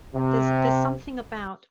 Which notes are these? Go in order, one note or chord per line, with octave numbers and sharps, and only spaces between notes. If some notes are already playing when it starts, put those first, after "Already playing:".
C3